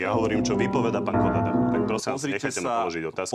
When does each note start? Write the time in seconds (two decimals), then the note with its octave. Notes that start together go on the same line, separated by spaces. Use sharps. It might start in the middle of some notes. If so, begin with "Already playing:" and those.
Already playing: C4
0.13 B1
0.34 B2
0.54 G3
0.73 B2
0.93 G#3
1.13 B1
1.34 B1
1.53 B2
1.74 G#3